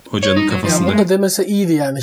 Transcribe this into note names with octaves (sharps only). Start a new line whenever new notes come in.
C#5
D#4
F#3
F3
G#3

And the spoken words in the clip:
Hocanın kafasında. Ya onu da demese iyiydi yani.